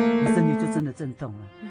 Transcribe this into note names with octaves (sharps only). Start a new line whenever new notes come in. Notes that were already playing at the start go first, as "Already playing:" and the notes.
Already playing: A3 A#3
A3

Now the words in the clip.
那身体就真的震动了，